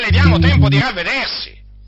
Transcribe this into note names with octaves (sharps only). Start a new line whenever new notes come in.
F2
E3
F2
C#3